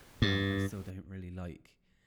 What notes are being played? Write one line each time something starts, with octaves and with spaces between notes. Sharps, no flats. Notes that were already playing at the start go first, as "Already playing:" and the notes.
G2